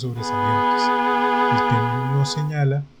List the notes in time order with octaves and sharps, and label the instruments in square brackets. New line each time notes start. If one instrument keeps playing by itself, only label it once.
[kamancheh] B3 G#4